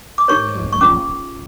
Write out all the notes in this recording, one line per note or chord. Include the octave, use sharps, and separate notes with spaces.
D6
D#4 G4 A#4 C#5 C#6
C#6
C#4 F4 G#4 D6